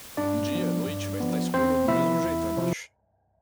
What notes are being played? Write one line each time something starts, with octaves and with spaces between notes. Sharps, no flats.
G2 D4 D5
F3 B3
G2
F3 B3
E2 C4 C5
C3 F3 B3 E4 E5
E2
C3 F3